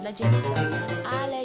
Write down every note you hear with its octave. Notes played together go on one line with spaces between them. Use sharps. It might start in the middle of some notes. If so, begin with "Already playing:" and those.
A#2
B2
C#3
D#3
F3
F3
F3